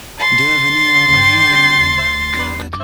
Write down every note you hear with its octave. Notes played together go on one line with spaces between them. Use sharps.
C6 A6